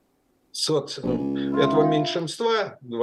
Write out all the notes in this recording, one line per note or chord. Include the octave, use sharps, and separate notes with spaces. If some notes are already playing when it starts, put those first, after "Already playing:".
A#1 G#5
C#2
E4 F4 F5